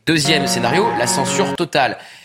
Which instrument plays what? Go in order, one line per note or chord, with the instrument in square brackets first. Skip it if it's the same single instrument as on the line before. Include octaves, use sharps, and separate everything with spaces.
[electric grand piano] F#3 F5
A#2
F3 G#5
A#5
A#2 G#5
F#3 A#5
C#3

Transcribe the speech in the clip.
Deuxième scénario, la censure totale.